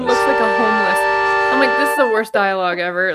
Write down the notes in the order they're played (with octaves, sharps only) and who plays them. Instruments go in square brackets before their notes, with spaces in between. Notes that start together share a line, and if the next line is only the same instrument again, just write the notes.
[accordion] G4 A#4 D5 [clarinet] A5